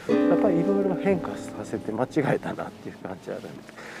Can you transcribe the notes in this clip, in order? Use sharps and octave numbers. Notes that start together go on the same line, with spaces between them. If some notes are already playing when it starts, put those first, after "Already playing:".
C4 D4 G#4 B4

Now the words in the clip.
やっぱりいろいろ変化させて間違えたなっていう感じあるんです、